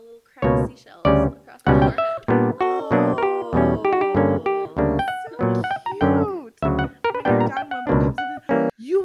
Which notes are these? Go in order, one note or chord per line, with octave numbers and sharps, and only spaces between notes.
C#2 B2 A#3 C#5
D2 C#3 G3 C#4 D5
C#2 B2 G3 C#4 F#5
G5
E5
A#2 G3 B3 D4
F#4
B2 F#3 A#3 D4
A#4
G4
E2 B2 G3 C#4
G4
F#4
G4
G2 D3 A#3 C#4
G4
D2 C#3 G3 A#3 D4
G5
F#5
A#2 F#3 B3
F#5
G5
A#5
F#2 D3 F#3 C#4 G5
D2 C#3 F#3 E5
F#5
A#4
B4
A#2 G3 B3 D4 G5
A#5
G5
F#5
C#2 B2 A#3 D4
F#5
E3 G3 A#3 C#4